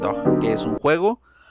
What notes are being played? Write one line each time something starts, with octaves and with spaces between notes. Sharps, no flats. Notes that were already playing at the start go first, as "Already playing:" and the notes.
Already playing: C#3 A#3 D4
D3 F#3 B3 D#4 G4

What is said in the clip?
Dog, que es un juego